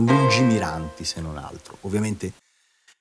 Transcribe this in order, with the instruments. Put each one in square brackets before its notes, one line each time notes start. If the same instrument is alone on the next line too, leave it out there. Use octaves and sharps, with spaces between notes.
[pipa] F3 A#3 E4 C5